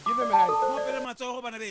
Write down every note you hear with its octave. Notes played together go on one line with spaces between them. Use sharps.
D6
D5
A5
A4
C5
D5
C#5